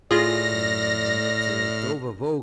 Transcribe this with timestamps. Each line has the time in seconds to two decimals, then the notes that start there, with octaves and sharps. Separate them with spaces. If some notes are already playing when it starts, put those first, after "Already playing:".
0.11 A2 F4 G#4 D5 F6 A#6